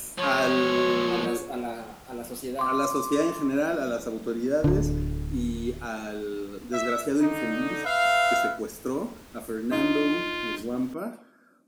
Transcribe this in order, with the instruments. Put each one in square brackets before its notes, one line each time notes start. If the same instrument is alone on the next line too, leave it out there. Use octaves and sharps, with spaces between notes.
[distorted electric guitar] F3 G#3 [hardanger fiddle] C#5
[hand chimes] C6 D6
[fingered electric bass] D1 D3
[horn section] E5
D3 D#4
B4 E5 F5
[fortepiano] D#4 [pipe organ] F4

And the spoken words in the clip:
al, A, las- a, la, a la sociedad. a la sociedad en general, a las autoridades y al desgraciado infeliz que secuestró a Fernando el Guampa.